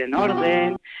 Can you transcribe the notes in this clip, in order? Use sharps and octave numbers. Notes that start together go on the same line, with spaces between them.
B2 G4
F#4
F4 G4
F#3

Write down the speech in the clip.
en orden.